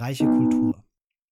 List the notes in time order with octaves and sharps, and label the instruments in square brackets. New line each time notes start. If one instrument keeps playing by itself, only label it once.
[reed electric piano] B3 D#4